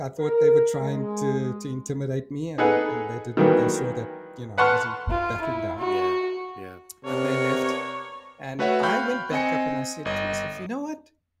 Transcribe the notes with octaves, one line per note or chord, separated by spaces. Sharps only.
A#4
G#3
D#4 G#4 A4 B4 F#5 G#5
D#3 E3 F#3 G3 A#3 B3
B4 F#5 A5 C6 C#6 F6
F4
E4
F#4
C3 B3 D4 A#4 C#5
A3 F#4 B4 C#5 E5 F#5
F5 G5 B5 C#6 F#6 G6
C4 D#5 G#5 C#7
G1 D#5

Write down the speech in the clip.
I thought they were trying to to intimidate me, and and they didn't. They saw that you know I wasn't backing down, Yeah. Yeah. and they left. And I went back up and I said to myself, you know what?